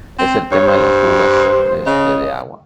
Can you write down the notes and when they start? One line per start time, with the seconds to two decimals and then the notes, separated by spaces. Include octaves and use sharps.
0.19 C4
0.51 G2 C#5
0.67 C5
1.86 C#3 D#5